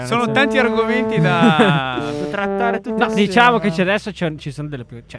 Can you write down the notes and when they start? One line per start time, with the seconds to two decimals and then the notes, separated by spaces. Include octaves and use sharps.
0.20 A3
1.98 D3
2.43 G3
2.87 A3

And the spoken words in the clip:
Sono nazione? tanti argomenti da. Da trattare tutti No, assieme. diciamo che c'è adesso ci sono delle priorità.